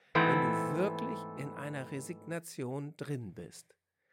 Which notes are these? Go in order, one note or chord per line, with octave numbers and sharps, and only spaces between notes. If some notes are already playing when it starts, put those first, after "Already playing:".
G#2 E3 A3 B3 C4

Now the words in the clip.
wenn du wirklich in einer Resignation drin bist.